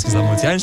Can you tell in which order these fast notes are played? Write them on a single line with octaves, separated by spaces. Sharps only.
E4 D#4 D#3